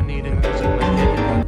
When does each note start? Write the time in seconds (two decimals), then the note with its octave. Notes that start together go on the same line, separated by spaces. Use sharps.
0.43 D4 G4 A4 B4 C#5 D#5
0.61 D4 B4
0.81 F#3 C4 A4 A5 C6
0.97 G#4 A#4 B4 D5
1.17 G3 A#3 C4 D#4 D5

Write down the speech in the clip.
Need a music, my antidote.